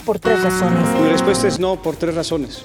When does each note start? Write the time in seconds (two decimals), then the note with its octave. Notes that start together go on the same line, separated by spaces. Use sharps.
0.25 F#3 F#4
0.42 F#3
0.60 A#2
0.72 C4
0.78 A#2
0.83 A#3
0.95 F#3 C4
1.13 F#3
1.30 A#2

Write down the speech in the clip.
por tres razones. Mi respuesta es no por tres razones.